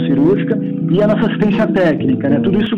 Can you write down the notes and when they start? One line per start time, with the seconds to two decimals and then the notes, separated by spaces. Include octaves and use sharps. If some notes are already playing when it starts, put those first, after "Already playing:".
Already playing: E3 B3
0.21 C#3
0.52 G3
0.81 E3
1.10 B3
1.40 F#3
1.69 D#4
1.99 A2
2.29 A#3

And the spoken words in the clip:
cirúrgica, e a nossa assistência técnica. Né? Tudo isso